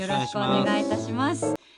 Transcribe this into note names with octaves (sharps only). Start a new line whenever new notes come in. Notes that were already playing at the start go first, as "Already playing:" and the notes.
G#5
G3 B3 C#4
C4 C#4 E4
A2
D#3 A#3 A4 C5 C#5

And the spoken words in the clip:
よろしくお願いいたします。